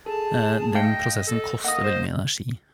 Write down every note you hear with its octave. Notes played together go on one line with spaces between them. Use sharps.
G#4 A4 A5
A3 D#5 F5 G5 C#7
A4
A#3 D#5 F#5 D#6
C5